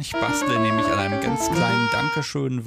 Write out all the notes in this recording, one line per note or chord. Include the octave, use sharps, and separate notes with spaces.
E4 A#4
D4
D4 C#5
E4
E4
D4
E4
G4
C#4
A#3 A4
E4
E3
F3 A#4
G3